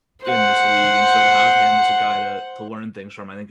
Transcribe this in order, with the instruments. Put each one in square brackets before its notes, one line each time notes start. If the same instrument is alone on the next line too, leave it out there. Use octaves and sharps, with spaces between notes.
[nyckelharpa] C5 F#5